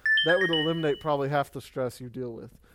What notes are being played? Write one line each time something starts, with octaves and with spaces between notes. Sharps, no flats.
A6
G7
G#6
A#6
F#7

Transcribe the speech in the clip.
that would eliminate probably half the stress you deal with.